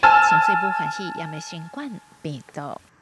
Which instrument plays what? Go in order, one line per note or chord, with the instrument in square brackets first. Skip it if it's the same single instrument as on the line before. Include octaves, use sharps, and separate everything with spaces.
[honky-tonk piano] G#5 A5 E6 F6